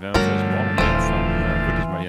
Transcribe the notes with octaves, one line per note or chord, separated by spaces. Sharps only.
G2 D3 F3 A3 C#4 F#4 A#4
D#1 D#2 E3 C4 F4 A4